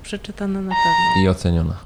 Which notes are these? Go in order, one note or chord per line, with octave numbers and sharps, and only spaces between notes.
A#5